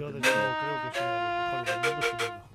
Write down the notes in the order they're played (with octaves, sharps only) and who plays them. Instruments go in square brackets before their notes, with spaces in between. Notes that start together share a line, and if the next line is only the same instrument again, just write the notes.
[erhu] D#4 [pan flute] C5
[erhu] F4 [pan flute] C#5
[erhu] F4 [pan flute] C5
[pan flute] A#4
A#4
A#4